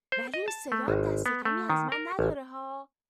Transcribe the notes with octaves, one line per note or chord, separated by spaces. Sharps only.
C5
D#5
A5
A3
G#1
B3
A3
D#3
A#4
A1